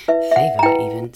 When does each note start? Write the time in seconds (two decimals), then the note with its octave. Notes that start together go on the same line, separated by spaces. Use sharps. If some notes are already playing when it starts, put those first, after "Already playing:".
0.08 E4 B4 E5
0.31 E5
0.36 F#5
0.59 A#5
0.63 E4 B4 G5